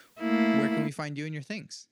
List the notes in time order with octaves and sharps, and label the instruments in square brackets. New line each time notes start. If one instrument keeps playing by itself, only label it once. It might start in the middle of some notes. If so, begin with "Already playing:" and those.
[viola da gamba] A3 A#3 E4